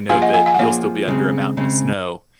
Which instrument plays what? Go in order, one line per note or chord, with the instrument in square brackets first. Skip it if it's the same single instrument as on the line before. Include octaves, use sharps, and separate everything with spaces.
[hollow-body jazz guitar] F3 A#3 F4 G#4 [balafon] F5 G#5
[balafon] D#5 F#5
F5 G#5
F5 G#5
F#5
[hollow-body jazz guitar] F3 A#3 F4 G#4 [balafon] C#5 F5
[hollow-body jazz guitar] C#3 G#3 C4
C#3 G#3 C4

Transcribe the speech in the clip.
know that you'll still be under a mountain of snow.